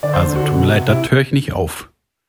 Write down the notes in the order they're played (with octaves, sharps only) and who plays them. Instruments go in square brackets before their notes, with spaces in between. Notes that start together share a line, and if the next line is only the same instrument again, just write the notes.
[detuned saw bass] D3 [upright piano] D5
[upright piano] C5
F#4
[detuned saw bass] B2
C3
[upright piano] E4